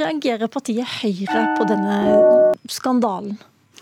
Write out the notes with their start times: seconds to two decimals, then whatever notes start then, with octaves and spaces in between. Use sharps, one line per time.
1.28 D#4 F#5 A5 F#6
2.02 D4 F#4 D#5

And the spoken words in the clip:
reagerer partiet Høyre på denne skandalen?